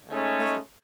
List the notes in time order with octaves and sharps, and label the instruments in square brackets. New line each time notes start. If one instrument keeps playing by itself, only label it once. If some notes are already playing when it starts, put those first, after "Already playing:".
[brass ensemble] G#3 A3 C#4 D#4